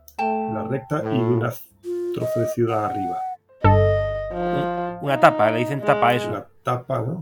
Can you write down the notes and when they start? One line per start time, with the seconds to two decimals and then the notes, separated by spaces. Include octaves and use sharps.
0.19 A3 G5 A5
1.02 A2
1.85 F4
2.20 D#5
2.69 F#5
3.64 G1 A4 D#5
4.34 F3
5.08 D#4
5.80 G#3